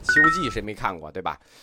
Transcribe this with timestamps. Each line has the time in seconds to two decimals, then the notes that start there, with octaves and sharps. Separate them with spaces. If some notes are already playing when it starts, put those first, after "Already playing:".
0.09 F#6
0.16 A#6
0.24 E6